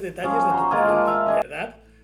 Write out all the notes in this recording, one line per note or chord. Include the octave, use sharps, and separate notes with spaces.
F3 C#4 G#4
F#4 C5 A#5
G#3 A#3 F4 G#4
F4 A5
E5 F5
D4 G#4 D#5